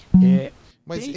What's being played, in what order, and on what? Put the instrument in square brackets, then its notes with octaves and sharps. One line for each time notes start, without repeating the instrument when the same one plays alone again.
[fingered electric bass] F#3